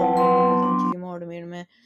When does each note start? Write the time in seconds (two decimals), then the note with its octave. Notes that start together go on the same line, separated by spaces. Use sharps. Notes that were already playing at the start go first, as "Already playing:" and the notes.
Already playing: F#3 C4 E4 B4 F#5 G5 A5
0.17 F#3 C6
0.40 B3
0.63 D4